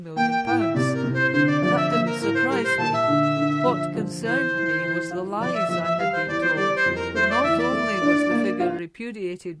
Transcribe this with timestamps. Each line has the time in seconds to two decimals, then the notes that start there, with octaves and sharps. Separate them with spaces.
0.16 A#3 G5
0.30 G5
0.45 A2 G5
0.60 E5
0.75 C3 D5
0.94 A#4
1.03 C3
1.13 C5
1.33 D3 C5
1.47 D5
1.62 F3 D5
1.76 E5
1.90 A#3 E5
2.06 A#4
2.20 A2 A#4
2.34 C5
2.49 G3 A#4
2.64 C5
2.77 A#2 A5
2.93 E5
3.08 D3
3.37 D3
3.65 F3
3.95 F3
4.24 E3 C5
4.53 E3
4.82 E3
5.11 F4
5.40 F3 D5
5.54 E5
5.69 F3 E5
5.83 E5
5.98 G3 F5
6.12 C5
6.27 E2 D5
6.41 C5
6.56 G3 D5
6.76 C5
6.86 F2
6.95 A#4
7.14 A3 C5
7.30 D5
7.43 E3 E5
7.59 D5
7.72 A3
8.02 D4
8.31 A#3
8.60 F4